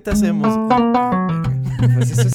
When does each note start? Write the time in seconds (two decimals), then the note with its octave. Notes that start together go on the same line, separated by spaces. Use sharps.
0.11 G#3
0.44 A3
0.70 B3
0.77 A#3
0.94 B3
1.12 F#3
1.29 E3
1.44 C3
1.79 B2
2.12 B2